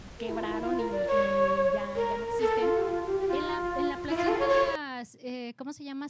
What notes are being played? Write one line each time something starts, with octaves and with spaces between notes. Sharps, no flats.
A#4
E4
F4
E4
F4
A#4
D5
C#5
A#4
A4
F4
G4
F4
G4
G4
F4
E4
F4
A4
C#5
C#5